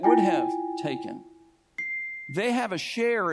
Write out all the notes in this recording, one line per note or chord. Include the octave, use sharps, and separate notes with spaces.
E4 F4 G5 G#5
C7